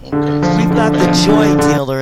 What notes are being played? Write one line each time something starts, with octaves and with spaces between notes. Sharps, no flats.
D3
F3
D3
F3
D3
D3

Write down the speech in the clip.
okay. Super We've got the joy dealer